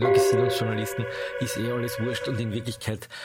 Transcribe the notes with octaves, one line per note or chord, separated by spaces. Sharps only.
F#4 G4 B4 C#5 F5